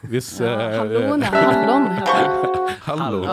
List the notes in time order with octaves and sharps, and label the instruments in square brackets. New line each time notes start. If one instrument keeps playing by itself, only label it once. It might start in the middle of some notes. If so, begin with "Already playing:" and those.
[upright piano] G3 E5 [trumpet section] C#4 [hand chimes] A5 F#6 B6
[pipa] C#3 C5 C#6 [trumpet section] F#4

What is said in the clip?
Hvis Ja, eh, Hallon, ja. Hallon heter det. Hallon.